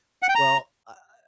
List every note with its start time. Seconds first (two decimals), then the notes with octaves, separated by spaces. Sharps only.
0.22 F#5
0.29 G5
0.35 A#5